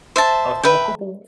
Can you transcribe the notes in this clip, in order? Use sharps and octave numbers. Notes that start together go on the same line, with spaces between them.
C5 E5 A5
B4 E5 G5